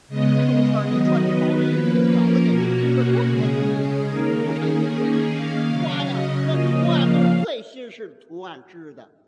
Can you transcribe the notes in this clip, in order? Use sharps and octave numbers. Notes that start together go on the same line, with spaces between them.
C#3 G#3 B3 D#5
D#3 F#3 B3
B4
F3 A#3 C#4
A#4
B2 A#3 C#4 F#4
F#4
C#3 G#3 C#4 G#4
D#3 A#3 C#4 A#4
G#4
D#3 A#3 C#4
F5
C#3 F#3 C#4
D#5
C#3 F3 A#3 C#4 D#5
F5